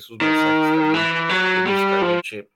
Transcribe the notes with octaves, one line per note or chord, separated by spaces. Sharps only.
D#3
E3
F#3
G3
F3